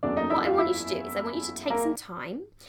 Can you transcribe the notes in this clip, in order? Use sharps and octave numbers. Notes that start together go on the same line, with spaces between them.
F#1 E2 C#3 F#3 A3 D4 D5
D#4 D#5
E4 E5
F4 F5
E4 E5
A#3 A#4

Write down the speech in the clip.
what I want you to do is I want you to take some time